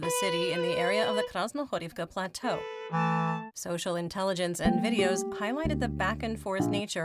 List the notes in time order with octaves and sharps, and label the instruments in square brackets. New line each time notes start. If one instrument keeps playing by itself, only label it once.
[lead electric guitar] B4
[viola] A4 B4
[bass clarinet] E3 [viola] A3 A5
[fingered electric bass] G3 A3 A#3 [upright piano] G5
[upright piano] G4
[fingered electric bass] D2
[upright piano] A#1